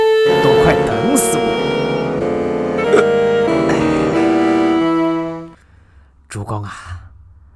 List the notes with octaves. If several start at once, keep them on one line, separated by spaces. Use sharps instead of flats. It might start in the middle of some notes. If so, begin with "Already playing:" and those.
Already playing: A4
D2 C#3 F3 A#3
A2 F#3 A#3 A#4
D2 C#3 E3 G#3 B3
F2 D3 F3 G#3 B3
A4
G#2 D#3 G3 A#3 A#4
D#2 C#3 E3 G3 A#3 E4
D#4
A#2 G3 B3 E4
E3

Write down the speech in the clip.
都快等死我了。哎，主公啊，